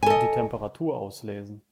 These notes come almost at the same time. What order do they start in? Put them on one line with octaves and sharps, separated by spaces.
G#5 A4 D#5